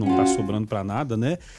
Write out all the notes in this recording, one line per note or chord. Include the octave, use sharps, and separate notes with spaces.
C#4 F4 F#4 F#5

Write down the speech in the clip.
não está sobrando para nada, né?